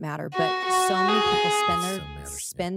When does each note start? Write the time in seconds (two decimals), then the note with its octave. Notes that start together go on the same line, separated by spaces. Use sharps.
0.33 F#4
0.65 F#4
1.08 G#4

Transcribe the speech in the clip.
matter. But so many people spend their so matters, yeah. spend